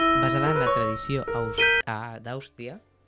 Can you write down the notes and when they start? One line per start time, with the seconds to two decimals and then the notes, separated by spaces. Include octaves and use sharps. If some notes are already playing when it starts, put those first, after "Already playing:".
Already playing: E4 E6 A#6 D#7 G7
0.46 A#4
0.56 B4
0.66 C#5
1.28 A#4
1.58 A#4 G6 B6 D#7 G7